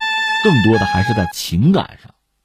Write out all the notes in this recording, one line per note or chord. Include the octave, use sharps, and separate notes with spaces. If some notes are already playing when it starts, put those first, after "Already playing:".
Already playing: A5
G#5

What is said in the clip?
更多的还是在情感上，